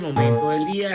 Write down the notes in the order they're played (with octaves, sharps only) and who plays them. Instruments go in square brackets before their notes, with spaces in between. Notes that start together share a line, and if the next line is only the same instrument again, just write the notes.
[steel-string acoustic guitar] A#2 [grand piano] G#5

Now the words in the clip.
momento del día.